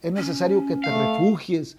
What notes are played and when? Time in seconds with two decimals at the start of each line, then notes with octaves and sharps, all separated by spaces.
0.16 C#4
0.84 A3 F5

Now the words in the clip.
Es necesario que te refugies